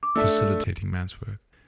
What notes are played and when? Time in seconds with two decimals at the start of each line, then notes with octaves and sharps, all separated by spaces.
0.03 D6
0.15 A3 D4 A4 E5 E6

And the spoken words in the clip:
facilitating man's work.